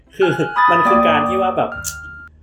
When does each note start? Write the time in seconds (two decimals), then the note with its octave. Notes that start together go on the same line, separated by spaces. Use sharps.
0.21 G#5 F6 F#6
0.56 B5 D#6 G#6 A6
0.85 A#3 D5 G5 D6 D#6
1.72 F6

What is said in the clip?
คือมันคือการที่ว่าแบบ